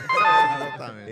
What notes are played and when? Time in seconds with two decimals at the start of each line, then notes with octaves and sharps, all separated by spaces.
0.09 C6
0.17 D#6
0.25 A5